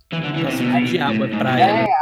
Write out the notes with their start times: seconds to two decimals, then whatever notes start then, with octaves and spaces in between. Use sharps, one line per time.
0.12 E3
0.23 D3
0.36 E3
0.48 C3
0.60 B2
1.08 A2
1.33 G#2
1.47 B2
1.57 A2